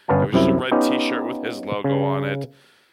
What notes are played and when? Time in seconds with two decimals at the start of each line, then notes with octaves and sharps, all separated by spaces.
0.08 G1 B3 C#4 B4 F5 A5
0.33 C2 F#2 C3 E4
0.72 B3 C#4 D#4 F4 G4
1.84 C#3